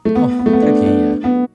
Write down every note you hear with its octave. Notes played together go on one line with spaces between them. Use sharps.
A3
B3
B3
A3
B3
D4
D4
B3